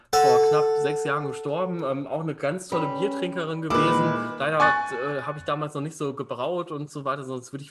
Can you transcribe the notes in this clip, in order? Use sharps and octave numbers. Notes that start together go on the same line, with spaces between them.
A4 F#5
G3 C#4 B4
A#2 D#3 G#3 E4 B4 D6
G#5 C#6 F#6 A6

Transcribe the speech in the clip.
vor knapp sechs Jahren gestorben. Ähm, auch eine ganz tolle Biertrinkerin gewesen. Leider äh, habe ich damals noch nicht so gebraut und so weiter, sonst würde ich